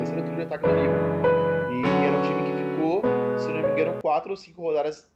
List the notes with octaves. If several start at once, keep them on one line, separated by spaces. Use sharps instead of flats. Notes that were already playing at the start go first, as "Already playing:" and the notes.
Already playing: C#3 E3 B3 D4 A4
F#2 C#3 E3 G#3 D4 B4
B4
D3 F#3 C#4 F#4
B2 G#3 B3 B4
C#5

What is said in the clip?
Esse era o trio de ataque do Liverpool. E, e, era um time que ficou, se não me engano, quatro ou cinco rodadas